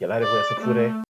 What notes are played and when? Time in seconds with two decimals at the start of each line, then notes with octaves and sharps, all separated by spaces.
0.23 D5
0.60 A3